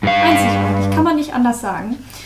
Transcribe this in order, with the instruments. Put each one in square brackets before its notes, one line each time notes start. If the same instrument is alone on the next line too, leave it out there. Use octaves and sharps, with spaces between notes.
[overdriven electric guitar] G2 F5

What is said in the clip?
einzigartig. Kann man nicht anders sagen.